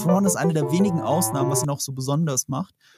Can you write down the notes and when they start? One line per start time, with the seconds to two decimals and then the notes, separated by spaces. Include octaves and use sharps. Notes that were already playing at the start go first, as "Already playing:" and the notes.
Already playing: B2
0.09 B4 D5
0.26 A4 C5
0.44 G4 B4
0.62 B2 F4 A4
0.79 G4 B4
0.86 A2
0.98 E4
1.09 A2
1.16 E4
1.33 B2
1.41 F4
1.49 G4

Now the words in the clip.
Thrawn ist eine der wenigen Ausnahmen, was ihn auch so besonders macht.